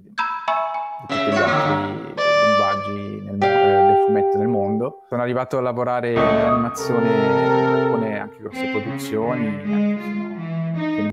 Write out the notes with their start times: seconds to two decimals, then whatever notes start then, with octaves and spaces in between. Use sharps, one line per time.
0.18 A#5 B5 E6 G6 G#6
0.48 E5 G#5 A#5 B5 C#6 E6
0.74 G#5
1.09 C#3 E5
1.32 F4 C#5
1.47 D3 A#3
2.18 D5
3.42 G4 F5
6.16 C#2 D3 A3 D#5 C#6 D#6
6.79 C3 A4 A#4
8.53 C4
8.85 C#3
9.23 D3
9.64 G#3
9.99 F4
10.34 E3
10.76 D#4